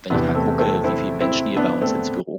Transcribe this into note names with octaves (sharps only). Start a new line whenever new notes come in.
E2 C3 E3 B3 D4
A3 C4
A3 C4
C4 E4
C4 E4
B3 D4
A3 C4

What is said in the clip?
wenn ich mal gucke, wie viele Menschen hier bei uns ins Büro